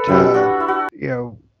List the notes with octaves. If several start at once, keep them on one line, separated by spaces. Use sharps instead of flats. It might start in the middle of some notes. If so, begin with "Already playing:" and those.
Already playing: A4 B4 D5
F#2 E4 G4
D4 F#4
E4
F#4